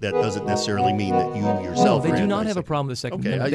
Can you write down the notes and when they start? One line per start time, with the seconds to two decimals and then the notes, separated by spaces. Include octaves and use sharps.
0.10 D#3 B3 G#4 B4
0.43 B2 G#3 D#4 F#4
0.75 B2 F#3 B3
1.07 D#3 B3 F#4
1.39 F#3 B3 D#4
1.72 C#3 G#3 B3
2.04 B2 B3 D#4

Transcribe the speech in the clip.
That doesn't necessarily mean that you yourself. no, they are do not have a problem with the Second Okay, Amendment.